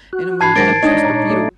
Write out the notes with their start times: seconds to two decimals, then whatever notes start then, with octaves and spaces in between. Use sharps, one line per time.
0.13 F#4
0.41 G#2 D4 A5 B5 G#6 C7
0.56 F#3 G#3 D4 A#4 C5 A6 A#6 D7
0.83 G#3 D4 D#4 C#5 D#5 G#6
1.05 A#2
1.30 A3 D6